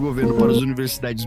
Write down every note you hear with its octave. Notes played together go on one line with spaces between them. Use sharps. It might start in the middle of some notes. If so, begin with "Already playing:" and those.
A#2 A#3 A#4
G#3 A#3 A#4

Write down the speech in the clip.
governo para as universidades